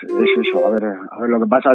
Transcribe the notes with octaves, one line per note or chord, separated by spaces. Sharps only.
F4
G4
F#4
F#4
C5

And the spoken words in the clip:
es eso, a ver, a ver lo que pasa.